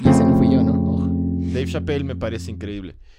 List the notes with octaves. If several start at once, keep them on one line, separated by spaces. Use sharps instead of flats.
F2 C#3 A3 C4